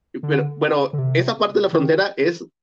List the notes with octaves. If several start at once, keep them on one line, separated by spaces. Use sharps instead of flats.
D3
D3
C3
D#3